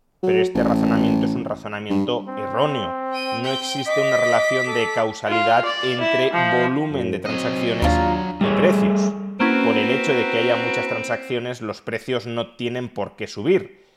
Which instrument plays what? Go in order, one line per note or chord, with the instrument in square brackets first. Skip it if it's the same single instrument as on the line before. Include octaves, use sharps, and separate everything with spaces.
[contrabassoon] F#3
A1
G2
[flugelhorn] C4
[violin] G5 D#7
G5 G6
[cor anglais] D#5 [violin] D6 B6
[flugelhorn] A4
[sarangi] F4
D5
E4
F3
[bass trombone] F#2
[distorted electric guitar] F#3 D#5 [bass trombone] C4
[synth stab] D#2 [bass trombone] D4 [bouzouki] F4 A#5
[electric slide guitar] G3 A3 G#4 C#5
[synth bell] A#3 C#4 E4 [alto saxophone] C4 [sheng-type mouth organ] F#4 A#4 B4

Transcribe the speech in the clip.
Pero este razonamiento es un razonamiento erróneo. No existe una relación de causalidad entre volumen de transacciones y precios. Por el hecho de que haya muchas transacciones, los precios no tienen por qué subir.